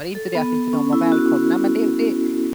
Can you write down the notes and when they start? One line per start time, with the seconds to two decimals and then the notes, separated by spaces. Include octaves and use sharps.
0.15 A4
0.35 B3
0.54 B3
0.73 C#4
0.93 E4
1.12 F#4